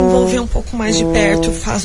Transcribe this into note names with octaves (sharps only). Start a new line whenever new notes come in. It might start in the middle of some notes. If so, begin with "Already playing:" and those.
Already playing: F#3
E3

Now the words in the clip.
envolver um pouco mais de perto faz